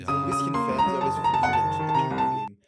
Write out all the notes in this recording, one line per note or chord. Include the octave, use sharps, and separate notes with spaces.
C#3 D#6
C#3
D#6
C#3
A#3 C6
C#2
A#5
F#3
F#1 A5
F#1
A#5
F#1 A5
F#5
F#1 A5
D#3
D#3
A5
C3 A#5
C2
A5